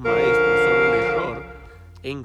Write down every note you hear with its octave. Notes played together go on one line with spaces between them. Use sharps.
D3 F3 C#4 A#4 F5